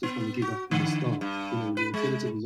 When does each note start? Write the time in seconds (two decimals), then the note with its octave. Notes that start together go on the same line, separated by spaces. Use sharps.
0.03 B3
0.42 F#4
0.71 D3
1.21 G2
1.77 B4
1.94 G#3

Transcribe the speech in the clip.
to kind of give up from the start. You know, the alternative was